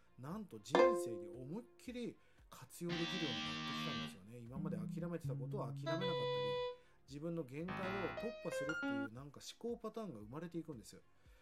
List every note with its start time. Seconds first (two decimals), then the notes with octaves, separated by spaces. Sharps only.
0.75 F4 C5
2.90 D#2 G4
4.56 E3 G3
5.24 C#3
5.86 E4
6.01 B4
7.68 G#1
7.83 A#1
8.17 D#5
8.52 C5
8.69 F6
8.83 C#4